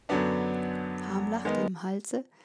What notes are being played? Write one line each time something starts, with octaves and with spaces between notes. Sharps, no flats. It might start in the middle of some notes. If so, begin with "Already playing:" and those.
F#2 D3 F#3 B3 D4
D#3 G#3 B3 D#4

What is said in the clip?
Harm lachte im Halse,